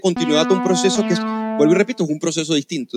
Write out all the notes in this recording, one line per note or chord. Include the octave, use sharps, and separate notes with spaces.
B3
A3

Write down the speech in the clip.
continuidad a un proceso que, es, vuelvo y repito, es un proceso distinto.